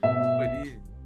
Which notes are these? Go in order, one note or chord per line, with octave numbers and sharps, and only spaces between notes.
B2 E5